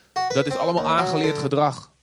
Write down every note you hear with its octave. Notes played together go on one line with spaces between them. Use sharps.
F#4
B4
C4
D#2
F#3
D3